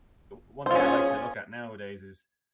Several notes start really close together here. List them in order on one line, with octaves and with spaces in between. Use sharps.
C5 F4 C#4 C#5 G#4